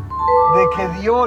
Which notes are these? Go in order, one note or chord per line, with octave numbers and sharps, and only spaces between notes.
C6
A5
B4
D6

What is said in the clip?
de que dio